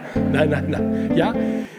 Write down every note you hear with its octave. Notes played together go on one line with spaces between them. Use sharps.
F#2 D3 A3 C4
A3 C4
B3 D4
B3
A3 C4